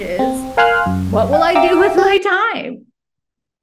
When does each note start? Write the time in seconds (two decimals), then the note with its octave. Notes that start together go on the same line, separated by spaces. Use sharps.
0.19 C4
0.57 A#4 F5 G#5 C6 F6 F#6
0.86 F#2
1.33 F#5 G5
1.55 E5 F5 G5 A#5 D6 E6
1.98 G4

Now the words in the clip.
is, what will I do with my time?